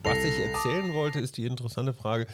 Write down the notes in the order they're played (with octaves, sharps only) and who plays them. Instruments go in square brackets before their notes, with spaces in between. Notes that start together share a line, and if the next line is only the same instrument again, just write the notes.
[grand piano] C2 A4 [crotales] A#6 C7 F7
[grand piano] A5 D6 D#6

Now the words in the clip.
Was ich erzählen wollte, ist die interessante Frage,